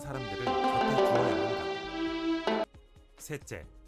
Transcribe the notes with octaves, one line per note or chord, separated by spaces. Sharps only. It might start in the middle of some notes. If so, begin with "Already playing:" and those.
Already playing: D4
G4
C4
C4
A3
G3
E3 G4
E4
A3